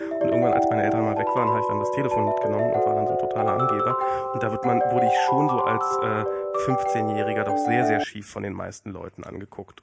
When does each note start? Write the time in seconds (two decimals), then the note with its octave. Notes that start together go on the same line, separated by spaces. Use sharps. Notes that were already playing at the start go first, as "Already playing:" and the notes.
Already playing: E4 G4 D5
0.11 E5
0.21 E4 G4 D5
0.32 E5
0.42 F#5
0.52 E4 G4 D5 G5
0.84 E4 G4 D5
1.16 F#4 B4 D5 A5
1.27 B5
1.37 C6
1.47 F#4 B4 D5 B5
1.80 F#4 B4 D5
2.11 F#4 B4 D5 A5
2.27 E5
2.43 F#4 A4 C5 D5
2.59 E5
2.74 F#4 A4 C5 F#5
3.06 F#4 A4 C5
3.38 F#4 A4 C5 G5
3.48 D6
3.60 E6
3.69 G4 C5 D6
3.79 E6
3.90 C6
4.01 G4 C5 G5
4.33 G4 C5
4.64 G4 C5 F#5
4.81 D5
4.96 G4 C5 F#5
5.06 G5
5.17 A5
5.28 G4 C5 B5
5.49 D6
5.59 G4 C5 C6
5.70 D6
5.81 E6
5.91 G4 C5
6.23 G4 B4 D5
6.54 G4 B4 D5 D6
6.70 G5
6.86 G4 B4 D5 G5
7.18 G4 B4 D5
7.49 D4 A4 D5 G5
7.65 F#5
7.81 D4 A4 D5 E5